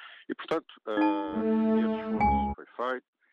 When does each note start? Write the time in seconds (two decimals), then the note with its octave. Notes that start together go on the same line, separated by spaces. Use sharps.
0.97 D#4 A5
1.31 A3
2.21 C#2 G#5